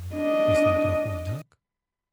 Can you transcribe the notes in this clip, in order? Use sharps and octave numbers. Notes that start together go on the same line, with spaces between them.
D4 D#5